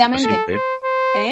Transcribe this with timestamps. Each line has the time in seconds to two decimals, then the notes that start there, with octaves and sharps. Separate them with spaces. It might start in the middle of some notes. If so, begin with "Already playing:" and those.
0.24 A4
0.54 C5
0.84 C5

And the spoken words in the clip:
para obviamente. siempre, ¿eh?